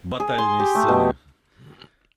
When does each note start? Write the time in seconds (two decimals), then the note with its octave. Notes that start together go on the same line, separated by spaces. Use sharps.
0.20 G#4
0.38 C6
0.59 G4
0.75 A3
0.88 B2